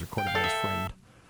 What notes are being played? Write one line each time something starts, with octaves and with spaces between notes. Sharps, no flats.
G5
F5
A4
E5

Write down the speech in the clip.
recorded by his friend,